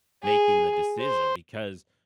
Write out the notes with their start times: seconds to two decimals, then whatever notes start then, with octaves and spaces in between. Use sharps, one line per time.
0.23 G#4
0.99 C5